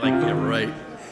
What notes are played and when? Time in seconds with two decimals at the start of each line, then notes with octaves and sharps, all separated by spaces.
0.03 C3
0.13 F4
0.22 D#3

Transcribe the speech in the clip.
Like, yeah, right.